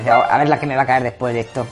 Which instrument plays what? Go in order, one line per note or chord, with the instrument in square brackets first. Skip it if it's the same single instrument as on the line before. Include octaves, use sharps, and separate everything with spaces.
[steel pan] D5 F5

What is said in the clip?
y decía, a ver la que me va a caer después de esto.